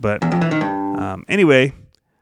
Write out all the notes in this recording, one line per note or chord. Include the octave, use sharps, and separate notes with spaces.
E2
F2
E3
D#3
G2